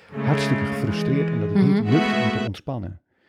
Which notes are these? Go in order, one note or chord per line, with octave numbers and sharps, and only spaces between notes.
C#3 G#3 A3
E3 G#3
G#3 A3 B3 F#4 E5